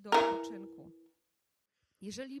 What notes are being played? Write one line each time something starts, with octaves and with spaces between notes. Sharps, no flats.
E3 A#4